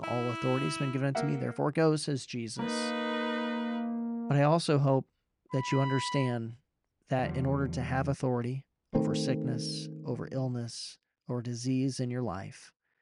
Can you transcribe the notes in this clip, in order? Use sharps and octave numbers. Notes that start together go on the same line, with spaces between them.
E4
A#3 E5 F#5
A#3 D#4 B4
B5
E2 D3 F3 G3
D#3 A3 C4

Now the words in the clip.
All authority has been given unto me, therefore go, says Jesus. But I also hope that you understand that in order to have authority over sickness, over illness, or disease in your life,